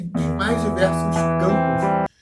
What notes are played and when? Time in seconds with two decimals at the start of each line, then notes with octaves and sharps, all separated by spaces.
0.14 E2
0.48 E3
0.82 E3
1.16 E3
1.49 C4
1.82 G3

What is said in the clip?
dos mais diversos campos.